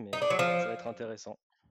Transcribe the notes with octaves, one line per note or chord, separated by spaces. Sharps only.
D#4
D4
F#3
F3